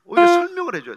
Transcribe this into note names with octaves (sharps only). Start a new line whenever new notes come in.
F4